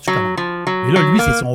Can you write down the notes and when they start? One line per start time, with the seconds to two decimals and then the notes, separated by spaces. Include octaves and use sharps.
0.07 F#3
0.37 F3
0.67 F#3
0.96 F#3
1.19 A#3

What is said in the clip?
tu commences. Mais là, lui, c'est son